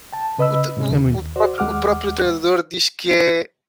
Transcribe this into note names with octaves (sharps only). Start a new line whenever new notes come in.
G5 A5
C#3 B4 D#5 B5 E6
G#2 C3 C#4
D#2
F#4 C5 D5
D#2 G#3 F#5 D6 F6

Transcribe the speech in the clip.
o, o, é o, próprio, o próprio treinador diz que é,